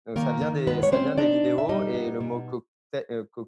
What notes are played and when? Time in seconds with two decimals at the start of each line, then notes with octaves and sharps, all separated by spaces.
0.16 D#3 A#3 A#4
0.41 D#3
0.66 G#3 B3 B4
0.83 C#5
0.92 C4 C#4 C5
1.18 D4 D#4 D5
1.44 B2
1.58 E5
1.69 G3 D#4 D#5
1.94 B3
2.20 B2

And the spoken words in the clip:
Donc ça vient des ça vient des vidéos et le mot cocktail, euh,